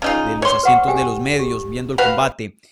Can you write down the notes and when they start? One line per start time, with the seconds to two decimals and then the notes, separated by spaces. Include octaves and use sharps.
0.02 C#3 D#4 F4
0.42 C#5 C6
0.63 B4 F#5 C#6
0.88 G4 G5 G#5
1.39 G4
1.98 F#4 B4 F5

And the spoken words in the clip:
de los asientos de los medios, viendo el combate.